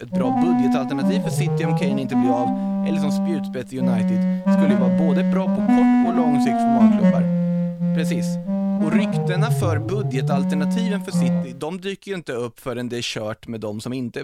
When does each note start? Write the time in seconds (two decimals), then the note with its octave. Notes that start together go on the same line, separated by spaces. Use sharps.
0.13 F#3
0.24 C4
0.35 B3
0.45 B3
0.79 B3
0.90 C#4
1.01 G3
1.12 F#3
1.23 E3
1.30 C#3
1.35 D3
1.45 D#3
1.63 E3
1.80 F#3
1.90 G#3
2.12 B3
2.24 C4
2.35 C4
2.46 G3
3.79 F#3
4.46 G3
4.57 G3
4.68 G#3
4.79 F#3
5.46 G3
5.57 G#3
5.68 B3
6.04 A#3
6.13 B3
6.46 A#3
6.79 A3
6.90 G#3
7.01 F#3
7.12 F3
7.79 F3
8.46 G3
8.79 G#3
8.90 A3
8.98 G3
9.01 G#3
9.13 D#3
9.24 D#3
9.35 D3
9.46 C#3
9.62 G#2
9.79 A2
9.91 C3
10.02 C#3
10.13 D3
10.30 F#3
11.13 F3